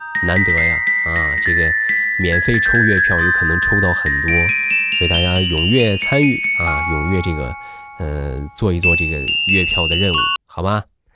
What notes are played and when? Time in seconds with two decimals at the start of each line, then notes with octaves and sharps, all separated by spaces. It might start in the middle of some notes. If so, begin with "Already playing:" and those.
Already playing: A#5 D#6 G6
0.15 A#6
0.36 B6
0.50 B6
0.58 C7
0.87 B6
1.16 A#6
1.38 A#6
1.46 A6
1.89 B6
2.32 G#6
2.54 A6
2.66 G6
2.75 G#6
2.98 G#6
3.18 C6 D#6 G6 A6
3.63 A6
4.06 A#6
4.28 D7
4.49 D#7
4.71 E7
4.92 F7
5.14 G7
5.36 F#7
5.58 F7
5.80 D#7
6.02 C#7
6.23 D#7
6.44 C#7
6.67 G#5 C#6 F6
8.83 E7
9.28 F7
9.49 E7
9.71 F7
9.92 F#7
10.14 C#6 F#6 F7